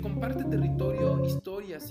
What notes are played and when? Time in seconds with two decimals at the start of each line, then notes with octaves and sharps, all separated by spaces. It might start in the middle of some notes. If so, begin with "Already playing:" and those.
Already playing: C#2 C#3 F3
0.17 C4
0.36 F4
0.44 C#2 C#3 F3 D#4
0.62 F4
0.81 C5
0.98 F2 C#3 F3 C5
1.07 C#5
1.14 C5